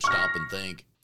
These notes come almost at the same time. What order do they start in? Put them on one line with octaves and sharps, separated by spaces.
C#6 F6 A#6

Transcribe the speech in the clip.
stop and think.